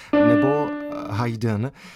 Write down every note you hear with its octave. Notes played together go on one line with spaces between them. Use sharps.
D4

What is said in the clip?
nebo Haydn.